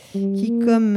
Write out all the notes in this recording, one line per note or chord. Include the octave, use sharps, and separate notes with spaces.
G3
A#3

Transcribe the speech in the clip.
qui, comme